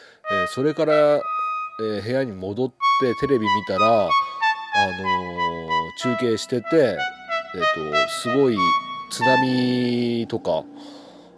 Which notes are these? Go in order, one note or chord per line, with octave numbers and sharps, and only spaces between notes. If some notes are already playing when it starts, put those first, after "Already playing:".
D#5
E5
D#6
C#6
B5
D#6
C#6
A5
G#5
B5
B5
B5
E5
E5
F#5
E5
D#5
E5
D#5
C#6
A5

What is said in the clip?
えそれから、え部屋に戻ってテレビ見たら、あの中継してて、えっ、と、すごい津波とか